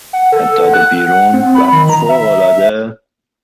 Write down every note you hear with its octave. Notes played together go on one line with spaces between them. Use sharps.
F#5
A4
F#5
F#6
F#5
C4
B5
D#3
A#5
E5